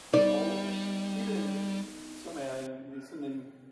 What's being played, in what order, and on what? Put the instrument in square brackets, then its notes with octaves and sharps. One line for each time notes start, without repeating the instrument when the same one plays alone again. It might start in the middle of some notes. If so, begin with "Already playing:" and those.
[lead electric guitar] G3 [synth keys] B3 D#4 [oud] D5